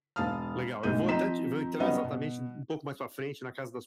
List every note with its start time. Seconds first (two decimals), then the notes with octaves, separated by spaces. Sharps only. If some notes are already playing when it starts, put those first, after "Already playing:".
0.16 E1 F5 A5 D#6 F6
0.83 B1 A2 G#3 G6 D#7
1.08 F3 C4 D#5 A#5 B6 E7
1.80 F#3 G3 B3 C#4 D#5
2.04 B2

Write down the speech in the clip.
Legal, eu vou até vou entrar exatamente um pouco mais para frente na casa das